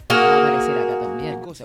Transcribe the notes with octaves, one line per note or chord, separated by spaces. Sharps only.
A#3 F#4 G#4